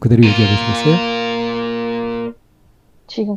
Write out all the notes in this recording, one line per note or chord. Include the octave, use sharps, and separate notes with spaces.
A#2 F4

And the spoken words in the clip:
그대로 얘기해 보시겠어요? 지금